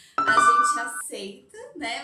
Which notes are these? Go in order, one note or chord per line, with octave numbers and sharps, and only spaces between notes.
E6
F#6
D6